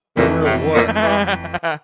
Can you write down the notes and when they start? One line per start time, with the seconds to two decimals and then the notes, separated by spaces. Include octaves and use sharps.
0.17 F2 A#2 E3 A3
0.45 A2
0.74 A#2
1.02 E3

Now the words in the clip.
The real what?